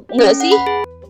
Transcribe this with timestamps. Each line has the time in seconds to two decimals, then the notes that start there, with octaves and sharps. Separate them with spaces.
0.19 C#4
0.40 F#5
0.52 B5
0.66 G#4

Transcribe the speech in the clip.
enggak sih?